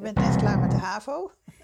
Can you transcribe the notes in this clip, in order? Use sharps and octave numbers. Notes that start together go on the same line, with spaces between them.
E1 C2 B2